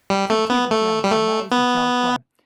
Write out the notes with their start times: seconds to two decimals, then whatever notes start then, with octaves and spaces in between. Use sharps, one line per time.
0.10 G3
0.30 A3
0.50 B3
0.71 A3
1.04 G3
1.11 A3
1.51 B3